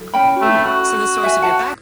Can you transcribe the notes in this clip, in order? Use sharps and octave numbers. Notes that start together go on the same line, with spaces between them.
C#4 G5 B5
A3
F#4
E5 G#5
F#5 A5